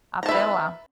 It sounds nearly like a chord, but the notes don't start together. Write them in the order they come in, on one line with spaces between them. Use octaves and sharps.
A#5 A5 E5 B4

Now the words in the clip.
Até lá.